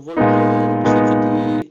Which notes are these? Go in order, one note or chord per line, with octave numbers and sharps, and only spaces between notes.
A#2 G#3 B3 D#4
A#2 G#3 B3 D#4